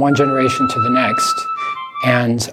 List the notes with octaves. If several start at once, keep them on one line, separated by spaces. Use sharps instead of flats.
F6
E6
E6
D6
C6
D6